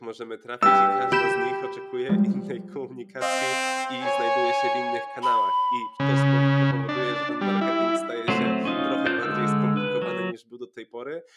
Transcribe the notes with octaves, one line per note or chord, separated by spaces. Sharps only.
G2 G4 E6
G4 B5 G6 E7
F3 G3 G#3
C4 D#5 F5
C#5 G#5
B5
C#3
D4
G3
E4
F#3 A3 C4 C5
C#4 D#4 F4
D4 F4 A#4 C5 G6
D3 G#3 E6
B4
F#3